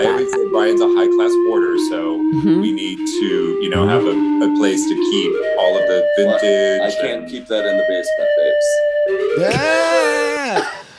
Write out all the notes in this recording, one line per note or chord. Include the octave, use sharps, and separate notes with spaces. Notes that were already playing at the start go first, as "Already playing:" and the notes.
Already playing: G4
F4
D#4
D#4
F4
G4
G4
D#4
D4
D#4
F4
G4
G#4
A#4
D#5
D#5
D5
D#5
D#5
D5
G4
G#4
A#4
C5
A#4